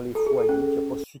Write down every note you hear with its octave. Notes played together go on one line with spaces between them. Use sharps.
A4
G#4
A4
C#4